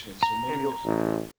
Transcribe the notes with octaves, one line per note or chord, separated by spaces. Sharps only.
A#5
A1